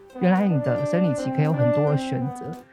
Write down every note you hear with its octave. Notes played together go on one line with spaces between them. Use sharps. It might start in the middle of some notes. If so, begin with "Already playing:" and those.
B3
D4
C4
D4
C4
B3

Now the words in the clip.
原来你的生理期可以有很多的选择。